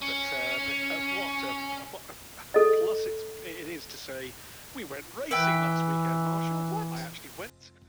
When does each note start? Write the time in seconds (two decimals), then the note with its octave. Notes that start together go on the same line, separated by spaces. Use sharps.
0.02 C#4 C#7
2.54 A4 D#5
5.31 E3 B4 E5 G5